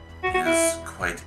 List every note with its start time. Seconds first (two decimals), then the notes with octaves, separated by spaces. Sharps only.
0.23 F#4
0.34 F#4
0.46 E4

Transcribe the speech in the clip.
is quite